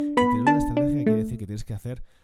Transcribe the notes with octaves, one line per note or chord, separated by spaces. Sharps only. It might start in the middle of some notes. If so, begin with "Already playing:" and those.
Already playing: D4
B3 B5
D4 A5
D4
A3